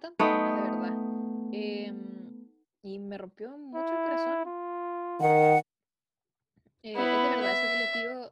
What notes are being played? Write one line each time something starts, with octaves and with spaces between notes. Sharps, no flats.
A3 B3 D#4 G5
E4
F4
D#3 F#5
B3 E4
E5